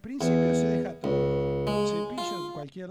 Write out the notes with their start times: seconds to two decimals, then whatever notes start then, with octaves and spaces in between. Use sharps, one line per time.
0.21 E2
1.04 C#2
1.67 G#3
2.18 F4